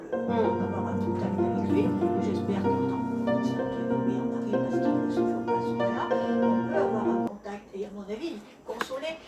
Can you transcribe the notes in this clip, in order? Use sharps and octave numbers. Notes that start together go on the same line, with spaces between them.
A#3 C5
G2
F3 A#4
G2
A#3
G2
F3
G2
A#3 F4
G2
F3 D4
G2
A#3 F4
G2
F3
G2
C3 A#4
C3
A#3
A#3
C3 D5
C3
A#3 C5
A#3
C3 A#4
C3
A#3
A#3
C3 C5
C3 F4
A#3 D4
A#3
A#2 F4
A#2
A#3 A#4
A#3
A#2 D5
A#2
A#3 C5
A#3
A#2 A#4
A#2
A#3 G4
A#3
A#2 F4